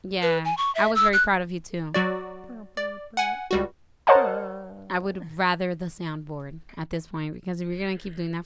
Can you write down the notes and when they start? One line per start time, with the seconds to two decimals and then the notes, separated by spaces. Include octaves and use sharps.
0.22 B4
0.45 G#5
0.57 C#6
0.75 E5
0.95 E6
1.13 F#6
1.94 F#3 F#4 D5
2.77 D5
3.17 F#5 G#5
3.51 C#2 G3 F#4
4.07 A#4 C5 C#5 D#5 F#5 A5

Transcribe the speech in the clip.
Yeah. I was very proud of you too. I would rather the soundboard at this point because if you're gonna keep doing that